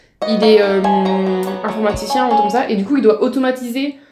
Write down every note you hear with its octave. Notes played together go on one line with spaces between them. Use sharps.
B3 D#5
D#4 F5
D#4
F3 G#5
F#3 A#5
B3
F#3
F#3
F#3
C#4
C#4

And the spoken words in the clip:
il est informaticien, un truc comme ça, et du coup, il doit automatiser